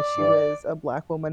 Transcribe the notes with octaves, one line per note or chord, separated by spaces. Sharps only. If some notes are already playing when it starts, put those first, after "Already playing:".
Already playing: D5
G2 E3